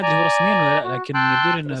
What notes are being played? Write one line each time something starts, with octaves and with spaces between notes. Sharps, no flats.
D5 G#5 A#5
F#4
G5 A5 C6 E6 F#6 G6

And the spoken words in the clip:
أدري هو رسميا ولا لا لكن يبدو لي إن